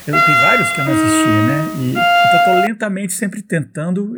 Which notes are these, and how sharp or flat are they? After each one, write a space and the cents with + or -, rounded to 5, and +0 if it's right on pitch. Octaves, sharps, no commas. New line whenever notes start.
F5 -30
D#4 +25
F5 +0